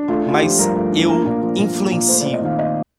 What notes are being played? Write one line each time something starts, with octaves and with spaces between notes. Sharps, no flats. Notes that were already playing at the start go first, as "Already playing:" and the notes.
Already playing: D4
A3 F4
D4 F4
G4
F3
G2 A#4
A3
D4
A#3 A#4
A#2
F3
A#2
A#3
A#2
A3 C5
D5
C4
D#5
D#3 F5
D#5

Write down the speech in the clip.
mas eu influencio.